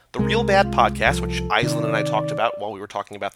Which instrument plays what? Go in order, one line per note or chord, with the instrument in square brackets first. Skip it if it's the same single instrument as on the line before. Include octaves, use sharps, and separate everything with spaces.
[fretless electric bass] C2 C3 G#3 [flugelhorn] A#4
[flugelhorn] F4
[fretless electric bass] C2 F3 [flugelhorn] A4
[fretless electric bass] C3 D#3 [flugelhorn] D5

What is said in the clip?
The Real Bad Podcast, which Aislinn and I talked about while we were talking about